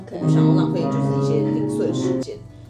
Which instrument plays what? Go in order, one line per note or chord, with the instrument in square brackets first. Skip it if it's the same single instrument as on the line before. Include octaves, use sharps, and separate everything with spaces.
[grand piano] C3 [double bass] D#3
[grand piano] A#3
C3
C3
[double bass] C#3 [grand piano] G#3
[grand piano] C#4
C#4
G#3
D#4
A#2
G#4
A#2
[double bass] C3 [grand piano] F3
[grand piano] F#4